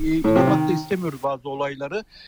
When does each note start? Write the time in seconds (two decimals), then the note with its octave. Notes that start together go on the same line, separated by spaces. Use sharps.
0.24 A2
0.36 C3
0.47 D#3